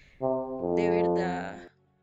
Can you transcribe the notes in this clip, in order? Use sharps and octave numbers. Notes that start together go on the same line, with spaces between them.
C3
F2